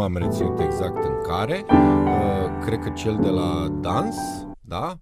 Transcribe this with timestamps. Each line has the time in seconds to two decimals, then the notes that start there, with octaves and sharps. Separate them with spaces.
0.21 A2 E3 G3 B3 A4
0.35 G4
0.40 F#4
0.59 G4
0.77 G4
0.96 A4
1.69 E2 D3 G3 D4 G5
2.07 F#5
3.18 G2 D3 F#3
3.92 G5
4.17 G5